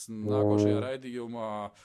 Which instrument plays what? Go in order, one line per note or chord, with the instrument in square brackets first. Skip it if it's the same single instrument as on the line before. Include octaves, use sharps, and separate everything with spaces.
[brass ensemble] G#2